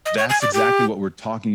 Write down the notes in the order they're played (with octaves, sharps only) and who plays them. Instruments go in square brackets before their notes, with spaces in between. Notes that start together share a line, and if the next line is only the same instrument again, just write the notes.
[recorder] D#5
C#5
G#5
D5
G4